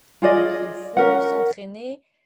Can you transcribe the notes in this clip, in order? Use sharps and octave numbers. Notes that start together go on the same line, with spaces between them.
F4 G#4 D5 D#5
C#4 A#4 F#5